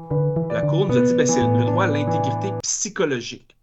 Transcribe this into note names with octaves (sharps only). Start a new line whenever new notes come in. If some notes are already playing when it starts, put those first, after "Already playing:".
Already playing: E3
D3 B4
E3
D5
D3
B2 B3
E3
A2
D4
E3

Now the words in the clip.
la Cour nous a dit, ben, c'est le droit à l'intégrité psychologique.